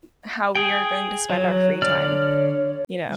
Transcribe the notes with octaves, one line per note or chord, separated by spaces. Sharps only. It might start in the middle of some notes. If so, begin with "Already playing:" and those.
G#4 G5
F#3 C#5
D3 C#5 D5 F6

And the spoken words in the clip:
how we are going to spend our free time. You know?